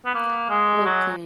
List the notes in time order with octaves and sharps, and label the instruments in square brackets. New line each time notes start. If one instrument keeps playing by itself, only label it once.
[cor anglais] B3
A#3
G#3
F#3